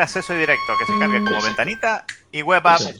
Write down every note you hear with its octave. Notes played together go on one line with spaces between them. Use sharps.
C#6
G#3
G6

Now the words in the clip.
acceso directo, que se cargue como Exacto. ventanita y web app.